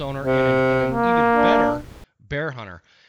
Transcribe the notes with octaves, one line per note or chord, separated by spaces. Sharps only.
C3
A#3
D4